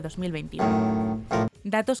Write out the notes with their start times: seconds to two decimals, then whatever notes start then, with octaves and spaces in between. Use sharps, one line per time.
0.59 F#2 A2 D#3
1.31 A1 A2 F3 A#4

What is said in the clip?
2021. Datos